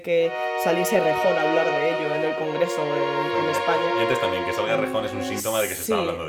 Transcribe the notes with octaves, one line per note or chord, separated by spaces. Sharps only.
F#4 A#4 D#5 F#5
F4 A#4 C#5
C4 F#4 C#5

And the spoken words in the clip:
que saliese Rejón a hablar de ello en el Congreso en, en España. Y antes también, que salga Rejón es un síntoma de que se Sí, está hablando